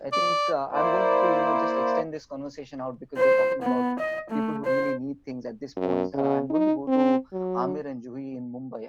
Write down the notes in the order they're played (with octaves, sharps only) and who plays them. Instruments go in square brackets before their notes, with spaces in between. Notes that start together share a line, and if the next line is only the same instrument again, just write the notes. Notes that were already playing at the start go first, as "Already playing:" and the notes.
[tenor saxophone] D5
[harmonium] A#3 E4 C5 D5
[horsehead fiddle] C5
B3
D#5
A3
C5
[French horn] F#2
C#3
D#4
C4
F#3